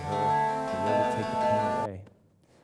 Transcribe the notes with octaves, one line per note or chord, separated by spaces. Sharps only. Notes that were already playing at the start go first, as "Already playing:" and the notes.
Already playing: D3
A3
E4
C4
A3
B2
B2
A3
B2
D4